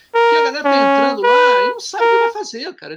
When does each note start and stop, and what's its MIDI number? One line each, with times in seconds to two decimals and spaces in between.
0.15 0.49 70
0.65 1.14 61
1.23 1.71 71
2.00 2.27 70